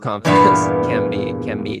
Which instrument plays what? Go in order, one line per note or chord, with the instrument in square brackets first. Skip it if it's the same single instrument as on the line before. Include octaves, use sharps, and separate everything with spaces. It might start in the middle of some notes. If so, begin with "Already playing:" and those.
[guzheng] E2 G2 A#2 B3 E5 F5